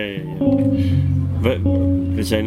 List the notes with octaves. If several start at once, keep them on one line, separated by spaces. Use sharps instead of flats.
D#3
D#3
C#4
G#2 C4
G#2
F#2
C#3
F#2
C#3
F#2
F#2
F#2 C#4
F#2
F2
F2